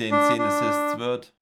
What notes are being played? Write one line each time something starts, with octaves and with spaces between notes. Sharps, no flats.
D4
D4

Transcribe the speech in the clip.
den 10 Assists wird.